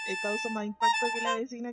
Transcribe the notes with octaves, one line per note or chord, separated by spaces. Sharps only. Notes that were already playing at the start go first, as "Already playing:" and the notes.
Already playing: A5
A#5
A5
A5
A5
C5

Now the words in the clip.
eh, causa más impacto que la vecina